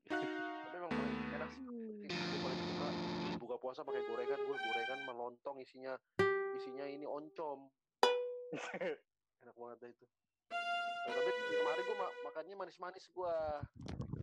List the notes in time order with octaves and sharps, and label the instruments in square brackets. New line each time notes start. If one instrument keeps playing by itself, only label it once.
[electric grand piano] D#4 F#4 F5 F#6
D#2 A3 B3
[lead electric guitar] D2 F3
[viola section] G#4
G5
[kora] G4
[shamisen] B4
[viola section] F5
B4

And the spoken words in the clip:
Tapi emang paling enak sih. Gue paling suka buka puasa pakai gorengan. Gue gorengan melontong isinya isinya ini oncom. Enak banget dah itu. Nah, tapi Iya. kemarin gue makannya manis-manis gue.